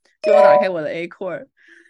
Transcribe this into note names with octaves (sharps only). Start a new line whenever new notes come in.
D5 D#5 F#5 B5